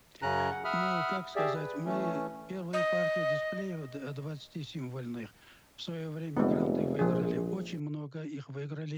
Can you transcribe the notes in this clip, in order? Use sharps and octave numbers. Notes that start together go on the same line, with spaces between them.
F#2 C#3 C#4 A#5 F#6
F#5
E5 F#5 B5 D#6 F6
G4 G#4 D5 E5
B4
E3 A3 C#4
D#5
F1 G#3 B3
A#1 F3 G#4